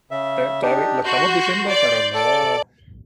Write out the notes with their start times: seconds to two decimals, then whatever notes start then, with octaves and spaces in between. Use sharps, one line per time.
0.11 C#3 E5
0.62 D4 D#4 G4
1.06 F#4 C6 G6
1.68 D5
2.14 A4 D5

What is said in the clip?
te- todavía lo estamos diciendo, pero no,